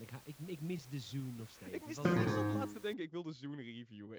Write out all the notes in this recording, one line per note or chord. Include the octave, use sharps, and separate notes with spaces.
F3
A2
G#2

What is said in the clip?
Ik, ik, ik mis de Zoom nog steeds. Ik, mis was- ik zat laatst te denken, ik wil de Zoom reviewen.